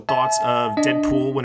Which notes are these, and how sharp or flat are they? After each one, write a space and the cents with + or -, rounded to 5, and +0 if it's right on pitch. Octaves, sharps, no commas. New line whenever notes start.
E5 -15 A5 -40
D4 +10 D#5 +0